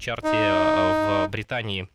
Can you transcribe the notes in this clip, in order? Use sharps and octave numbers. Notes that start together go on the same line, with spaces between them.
D#4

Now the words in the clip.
чарте э, в Британии